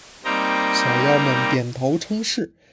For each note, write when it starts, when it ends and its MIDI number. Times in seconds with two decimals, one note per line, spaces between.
0.25 1.53 55
0.25 1.53 58
0.25 1.53 60
0.25 1.53 63
0.25 1.53 79
0.25 1.53 82